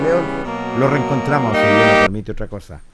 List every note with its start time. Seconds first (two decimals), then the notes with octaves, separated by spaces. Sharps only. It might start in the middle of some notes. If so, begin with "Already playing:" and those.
Already playing: C#3 E3 G3 B3
0.43 B2 F#3 A#3
1.52 G3 A#3 D#4 G4